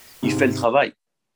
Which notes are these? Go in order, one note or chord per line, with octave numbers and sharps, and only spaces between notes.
G#2 C3